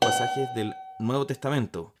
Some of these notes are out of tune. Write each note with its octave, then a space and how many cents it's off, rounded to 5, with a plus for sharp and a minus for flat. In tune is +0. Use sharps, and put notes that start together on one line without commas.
F#5 +45